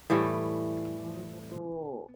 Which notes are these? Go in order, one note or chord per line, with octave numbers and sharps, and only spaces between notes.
A2 E3 G3 A3